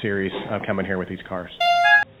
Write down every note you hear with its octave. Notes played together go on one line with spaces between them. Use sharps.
F5
G#5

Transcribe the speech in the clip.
series uh, coming here with these cars.